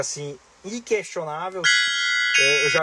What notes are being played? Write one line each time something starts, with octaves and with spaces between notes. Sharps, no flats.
F6 F#6 G#6 B6 C7 F#7
G#6 C#7 D#7 F7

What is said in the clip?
assim inquestionável. É, eu já